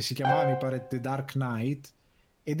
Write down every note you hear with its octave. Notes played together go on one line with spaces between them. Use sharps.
C5 F#5 G5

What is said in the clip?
si chiamava, mi pare, The Dark Knight, ed